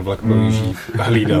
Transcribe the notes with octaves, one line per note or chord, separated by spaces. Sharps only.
A2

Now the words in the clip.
vlak projíždí, hlídal.